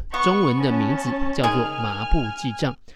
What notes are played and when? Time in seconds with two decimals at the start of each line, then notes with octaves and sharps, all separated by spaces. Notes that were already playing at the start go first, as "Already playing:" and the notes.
0.14 B3 C#6
0.57 C#4 A5
1.44 D#3 G#3 G#4 G#5 F6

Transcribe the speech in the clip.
中文的名字叫做麻布记账。